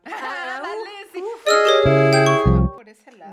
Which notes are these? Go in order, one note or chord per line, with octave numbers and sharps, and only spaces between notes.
G#4 D5 D#5 E6 F6
G4 A#4 C#5
C#3 E4
G5 G6
C#6
C2 F3